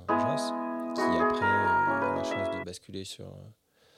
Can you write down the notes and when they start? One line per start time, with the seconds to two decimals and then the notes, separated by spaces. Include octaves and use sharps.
0.08 G#3 B3 E4 G#4
0.97 G#3 B3 E4 F#4
1.19 G#4
1.42 A#4
1.64 A#4
1.87 A#3 C#4 E4
2.02 B4
2.16 E5
2.31 E5